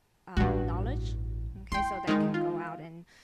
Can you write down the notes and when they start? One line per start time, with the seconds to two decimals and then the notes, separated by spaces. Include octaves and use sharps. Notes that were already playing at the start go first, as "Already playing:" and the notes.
0.37 A1 G2 F#4
1.72 E4 G5 C6
2.07 D#3 G#3 D#4
2.34 F4